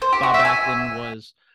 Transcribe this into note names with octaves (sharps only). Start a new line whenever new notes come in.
C5
G4
F#4
E5
G#5